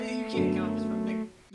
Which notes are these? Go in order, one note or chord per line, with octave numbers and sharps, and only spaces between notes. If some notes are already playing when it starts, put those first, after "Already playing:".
Already playing: A3
F#2 D3 B3 F#4 A4